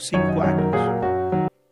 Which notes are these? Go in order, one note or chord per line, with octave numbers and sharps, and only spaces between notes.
F#2 D#3 F#3 C#5
D#5
F#2 D#3 F#3 C#5
A#4
A#2 F#3 G#4
A#4
F#2 F#3 F#4
D#3 F#3